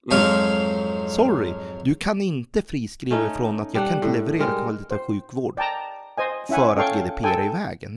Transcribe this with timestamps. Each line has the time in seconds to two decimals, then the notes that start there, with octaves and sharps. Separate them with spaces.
0.11 F2 G#2 F#3 F4 F5
3.11 A3 C#4 D#4
3.75 G3 D4 F#5
4.02 A2
4.39 G3 G#3 A#4
4.91 C5
5.57 D5 G5 A5 A#5
6.18 C5 D#5 G#5
6.49 C#4 E4 E5 F#5 G#5
6.76 C#4 A4 F5 G5 C#6
7.23 A4 G5 G#5